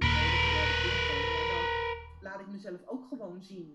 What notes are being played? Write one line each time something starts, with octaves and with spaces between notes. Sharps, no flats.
D#1 A#4 B4